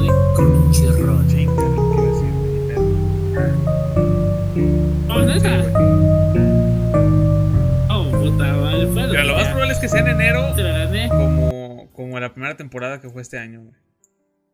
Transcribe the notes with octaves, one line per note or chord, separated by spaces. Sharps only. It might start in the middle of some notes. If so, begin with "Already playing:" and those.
Already playing: G#1 F#2 C#3 C#5
C5
D#2 C#3 E3 B4
E2 C3 E3
B4
C#2 C3 E3 A#4
G#4
A4
G#4
G1 F2 C#3
G1 F#2 D#3 G4
G1 F2 C#3 E3 C#5
D#5
G#1 G2 D3 F3 D5
D2 D3 F3
G#1 G2 E3 C#5
G#1 F#2 D#3 D#5
B1 A#2 F3
A#1 G#2 D#3 D5
G1 F2 C3
G#1 G#2 D#3 C5
B1 A#2 F3 C#5
G1 F2 C#3 D#5
D#2 C#3 E3 D#5
E2 B2
D#2 D#3 D#5